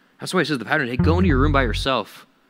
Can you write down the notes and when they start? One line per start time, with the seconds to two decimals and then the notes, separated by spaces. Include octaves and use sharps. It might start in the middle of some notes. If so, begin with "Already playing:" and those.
0.99 F2 F3
1.29 F#1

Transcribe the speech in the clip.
that's why he says the pattern hey, go into your room by yourself.